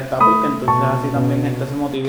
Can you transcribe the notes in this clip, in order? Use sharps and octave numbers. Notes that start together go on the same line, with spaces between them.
A3 B5 D#6
B2 A5 C#6
B2